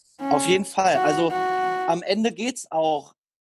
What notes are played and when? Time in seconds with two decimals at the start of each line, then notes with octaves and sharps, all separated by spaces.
0.20 C#4
0.94 F#4
1.30 F#4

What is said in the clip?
auf jeden Fall. Also am Ende geht's auch